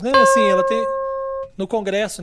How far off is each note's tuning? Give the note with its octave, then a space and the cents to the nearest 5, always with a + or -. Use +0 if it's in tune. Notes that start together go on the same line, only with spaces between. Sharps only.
C5 +45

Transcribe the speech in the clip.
né? Assim, ela tem no Congresso,